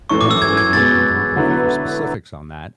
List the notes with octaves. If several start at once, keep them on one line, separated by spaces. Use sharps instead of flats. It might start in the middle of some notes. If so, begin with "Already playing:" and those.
F#2 E3 A3 C#6
D6
E6
G#6
G#6
B2 G#3 B3 A6
D3 F#3 B3 E4 B4